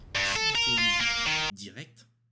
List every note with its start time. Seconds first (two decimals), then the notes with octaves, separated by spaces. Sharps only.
0.15 G2
0.36 A4
0.55 A#4
0.78 F4
1.00 A#3
1.26 D#3